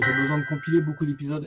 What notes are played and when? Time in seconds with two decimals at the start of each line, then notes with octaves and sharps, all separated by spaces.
0.02 E6 F#6 G6 A#6 B6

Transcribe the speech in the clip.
J'ai besoin de compiler beaucoup d'épisodes.